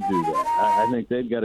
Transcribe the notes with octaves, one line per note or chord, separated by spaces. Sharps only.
G5
B5
G#5
C6
A#5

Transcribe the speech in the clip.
do that. I, I think they've got